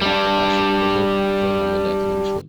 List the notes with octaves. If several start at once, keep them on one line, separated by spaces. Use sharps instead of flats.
G3 D4